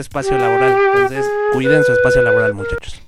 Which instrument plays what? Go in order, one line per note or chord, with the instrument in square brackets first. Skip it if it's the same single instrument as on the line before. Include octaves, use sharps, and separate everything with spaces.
[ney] G4
G#4
B4
A#4